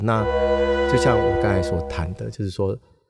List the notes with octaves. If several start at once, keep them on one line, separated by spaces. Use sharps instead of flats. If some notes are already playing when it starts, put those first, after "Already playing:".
C#2 B4